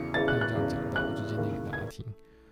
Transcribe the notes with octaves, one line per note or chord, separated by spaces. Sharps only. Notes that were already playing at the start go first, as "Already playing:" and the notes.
Already playing: E2 C#3 E3 C#7
E2 C#3 E3 A6
F#6
F#6
E2 C#3 E3
E2 C#3 E3 F#6
D#2 C#3 E3
G#6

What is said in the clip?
他有这样讲到，我直接念给大家听。